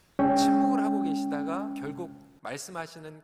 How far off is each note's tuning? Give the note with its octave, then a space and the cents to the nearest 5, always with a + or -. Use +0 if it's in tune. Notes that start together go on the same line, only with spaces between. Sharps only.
G#3 -5 C#4 +10 G5 +0